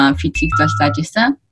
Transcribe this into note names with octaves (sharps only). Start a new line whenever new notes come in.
E2
A1 E7
G#2 E6 F6